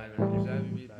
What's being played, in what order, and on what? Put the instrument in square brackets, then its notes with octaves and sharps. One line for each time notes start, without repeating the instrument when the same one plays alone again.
[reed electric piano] A2 E3 G3